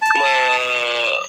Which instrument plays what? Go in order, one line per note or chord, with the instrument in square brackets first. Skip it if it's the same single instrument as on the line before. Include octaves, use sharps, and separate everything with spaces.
[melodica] A5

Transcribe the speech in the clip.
me-